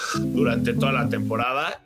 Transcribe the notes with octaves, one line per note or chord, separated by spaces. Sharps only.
F2 D3 G#3 E4
C4
B3
F2 C3 G#3
E2 D3 A3
A2 G#3 C4